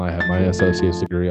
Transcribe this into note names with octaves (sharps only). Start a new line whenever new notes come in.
F2 A6
A3
F3 G#6
F3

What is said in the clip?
I have my associate's degree.